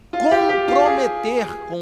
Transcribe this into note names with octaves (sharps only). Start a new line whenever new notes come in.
F4
G4
G4
F4
G#4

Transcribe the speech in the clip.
comprometer com